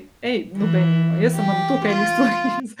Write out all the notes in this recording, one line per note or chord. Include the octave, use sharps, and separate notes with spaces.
E3
G4
F4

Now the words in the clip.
hej, noben ima, jaz imam toliko enih stvari.